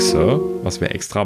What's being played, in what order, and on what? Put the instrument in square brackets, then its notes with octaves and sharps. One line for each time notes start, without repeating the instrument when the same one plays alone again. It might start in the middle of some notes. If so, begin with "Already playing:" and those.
Already playing: [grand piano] F#3 A#3 [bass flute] F#4
[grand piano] F4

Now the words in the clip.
Sur, was wir extra